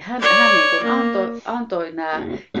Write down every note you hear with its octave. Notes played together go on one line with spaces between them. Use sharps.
C#5 D5
A#3